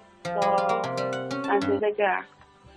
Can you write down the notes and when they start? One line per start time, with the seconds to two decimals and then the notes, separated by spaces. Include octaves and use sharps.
0.25 F3
0.42 G#3
0.58 F4
0.69 A#3
0.84 C3
0.97 G3
1.13 F#5
1.31 C#4
1.44 A5
1.61 G2